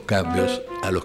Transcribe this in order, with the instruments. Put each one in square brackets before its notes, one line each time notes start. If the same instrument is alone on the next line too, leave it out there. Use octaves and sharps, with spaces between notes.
[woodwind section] B3
[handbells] B4 C5
[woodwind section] F4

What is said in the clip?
cambios a los